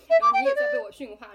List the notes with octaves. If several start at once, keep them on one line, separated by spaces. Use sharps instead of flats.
E5
D6
G5
C#5
D5